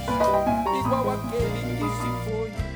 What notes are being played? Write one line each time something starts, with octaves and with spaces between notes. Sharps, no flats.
A#2 B4
B4 D#5
G3
D#5 G5
A#2 E5 G#5
G3 A#5 C#6
A#2 B5 D#6
G#3
A#2
G#3
B2
G#3 B5 D#6
B2 B5 D#6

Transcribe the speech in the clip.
igual aquele que se foi